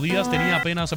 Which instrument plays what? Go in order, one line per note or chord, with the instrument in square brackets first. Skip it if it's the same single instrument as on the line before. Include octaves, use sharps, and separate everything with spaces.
[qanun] B3
[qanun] C4 [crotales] F6 G#6 B6 E7 G7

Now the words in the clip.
días, tenía apenas